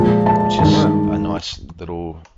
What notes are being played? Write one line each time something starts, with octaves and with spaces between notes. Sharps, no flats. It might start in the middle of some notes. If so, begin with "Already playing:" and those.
Already playing: A#2 F3 G#3 A5
A5
G2 D#3 G#3 A5